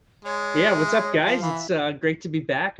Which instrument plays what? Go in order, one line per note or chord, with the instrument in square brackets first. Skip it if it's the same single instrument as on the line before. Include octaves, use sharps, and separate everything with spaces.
[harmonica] G#3 [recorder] C#5
[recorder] E5
E5
C#5
E5
[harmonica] F3 [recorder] F5
[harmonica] E3
[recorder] E5